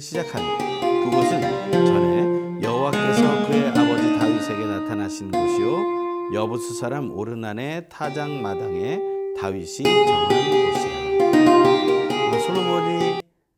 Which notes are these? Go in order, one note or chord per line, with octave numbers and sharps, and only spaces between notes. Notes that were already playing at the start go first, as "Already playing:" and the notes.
A#4
G#4
G4
F4
F4
D#4
F4
G3
F3
F3
G#3
A#3
G#3
A#3
D4
D#4
D#4
F4
G4
G#4
G#4
G4
G#4
G4
F4
D#4
F4
G4
A#4
G#4
A#4
G#4
G4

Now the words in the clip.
시작하니 그곳은 전에 여호와께서 그의 아버지 다윗에게 나타나신 곳이요 여부스 사람 오르난의 타장 마당에 다윗이 정한 곳이라. 어, 솔로몬이